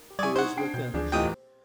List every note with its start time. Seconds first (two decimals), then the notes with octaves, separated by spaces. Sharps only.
0.19 G3 E4 D5 G#5 C#6 D#6 G#6
0.36 D#4 C5 F#5
0.57 D4 G5 C7
0.74 B2 G6
0.94 D2 F3 D4 G#4
1.12 E2 A2 E3 F4 G4 D#5 G5 D#6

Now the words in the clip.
who is within us.